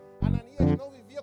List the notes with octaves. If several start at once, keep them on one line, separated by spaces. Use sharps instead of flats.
F#1
F2 D3